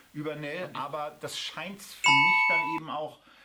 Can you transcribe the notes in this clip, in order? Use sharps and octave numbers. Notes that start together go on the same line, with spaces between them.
A5 B5 C#7 E7